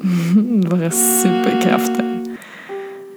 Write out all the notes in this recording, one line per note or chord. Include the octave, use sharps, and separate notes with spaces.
A#3 F#4